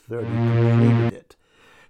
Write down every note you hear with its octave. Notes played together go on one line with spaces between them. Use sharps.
A#2